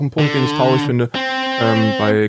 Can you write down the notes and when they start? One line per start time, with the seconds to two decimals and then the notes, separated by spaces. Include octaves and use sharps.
0.19 D3
1.15 C4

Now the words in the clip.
ein Punkt, den ich traurig finde ähm, bei